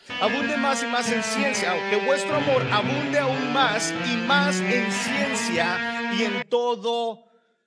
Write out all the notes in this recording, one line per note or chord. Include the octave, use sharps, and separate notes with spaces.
B3
A#3
A#3
A3
G#3
G3
C#3
D3
B2
C3
B2
C3
C#3
D3
E3
F3
F#3
G3
B3
A#3
A3
G#3
A3
A#3
A#3
B3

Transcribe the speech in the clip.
abunde más y más en ciencia, que vuestro amor abunde aún más y más en ciencia y en todo